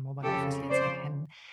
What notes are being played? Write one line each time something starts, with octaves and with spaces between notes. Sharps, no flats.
F2 C#3 F3 G4 A4
C5 D5